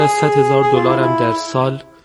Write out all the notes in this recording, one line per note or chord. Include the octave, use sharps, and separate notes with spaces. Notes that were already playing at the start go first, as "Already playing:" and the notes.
Already playing: G#4
G#4
F4
E4
E4